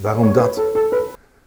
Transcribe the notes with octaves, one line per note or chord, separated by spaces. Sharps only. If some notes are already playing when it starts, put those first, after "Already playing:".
C#5
C#5
B4
A4
A4
B4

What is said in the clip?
Waarom dat?